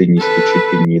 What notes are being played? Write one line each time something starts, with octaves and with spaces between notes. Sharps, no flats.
A4 B4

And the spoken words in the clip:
и не стучит, и не